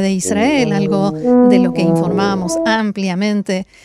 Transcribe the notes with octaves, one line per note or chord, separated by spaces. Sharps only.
F#2
D#3
D#3
B3
E3
A#1
E4